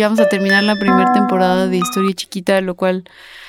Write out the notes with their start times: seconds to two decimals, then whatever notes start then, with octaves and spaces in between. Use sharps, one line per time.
0.18 D5
0.50 A6
0.88 B3
1.82 D#6